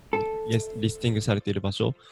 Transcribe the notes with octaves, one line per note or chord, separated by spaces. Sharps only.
A4